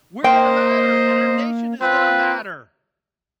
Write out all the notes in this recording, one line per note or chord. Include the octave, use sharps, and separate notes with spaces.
A#3 C5 D#5 G5
C4 F4 B4